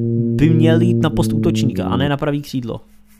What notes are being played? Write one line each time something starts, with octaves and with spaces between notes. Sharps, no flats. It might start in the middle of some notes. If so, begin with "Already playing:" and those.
Already playing: A#2
A#2
A2
F#2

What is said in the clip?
by měl jít na post útočníka a ne na pravý křídlo.